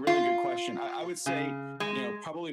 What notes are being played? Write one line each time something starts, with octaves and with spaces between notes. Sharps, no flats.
F4
C#3
G#3